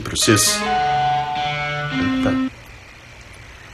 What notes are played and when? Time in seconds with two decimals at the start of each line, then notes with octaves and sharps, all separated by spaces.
0.22 D#5
0.47 G#3
0.62 A4 F#5
1.37 D3
1.92 C4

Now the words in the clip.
para vocês. Opa.